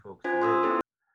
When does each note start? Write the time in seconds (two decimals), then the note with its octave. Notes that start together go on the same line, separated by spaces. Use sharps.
0.24 C#4 F4 C5 G#5 G#6
0.42 C6 D#6 E6
0.63 B3 C#4 E4 G4 A4